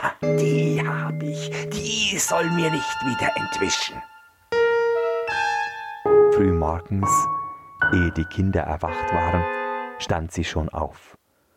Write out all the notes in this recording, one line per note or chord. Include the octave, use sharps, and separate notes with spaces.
D#3 B3 G#4 D5 C7
A5 F6
A#4
E5
G#5 A5 G6 E7
G#4
C#6
F#6
B3 G#4 C5 A5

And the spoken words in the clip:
die hab ich, die soll mir nicht wieder entwischen. Frühmorgens, ehe die Kinder erwacht waren, stand sie schon auf.